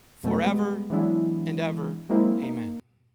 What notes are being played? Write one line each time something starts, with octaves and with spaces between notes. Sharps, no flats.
F2 B2 F#3 A3 C#4
G3 G#3 B3
E3 F#3 G#3 B3 D4 E4
F#3 G#3 A#3 C4 E4
A#3 D#4